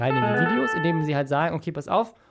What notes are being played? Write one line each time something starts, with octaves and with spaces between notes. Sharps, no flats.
A4
G#3
B3
A4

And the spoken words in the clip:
rein in die Videos, indem sie halt sagen, okay, pass auf,